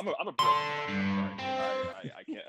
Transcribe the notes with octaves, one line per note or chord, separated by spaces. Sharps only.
D3 C6
G2
C4